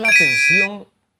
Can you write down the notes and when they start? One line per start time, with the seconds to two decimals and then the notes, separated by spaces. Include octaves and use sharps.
0.05 D7
0.08 G#6
0.12 D#7
0.16 B6